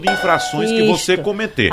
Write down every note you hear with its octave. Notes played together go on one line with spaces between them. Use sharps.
F#5